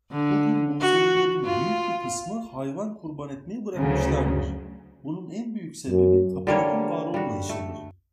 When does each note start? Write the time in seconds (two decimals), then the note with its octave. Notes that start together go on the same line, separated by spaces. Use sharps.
0.12 D3
0.81 F#4
1.45 F4
3.78 D2 C#3 F#3
5.89 F#2
6.47 D3 G3 A#3 C#5
7.14 G3 F#4
7.49 A3